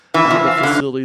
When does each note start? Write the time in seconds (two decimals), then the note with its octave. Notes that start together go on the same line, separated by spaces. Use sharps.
0.14 E3 E5
0.31 F3
0.46 F5
0.63 D3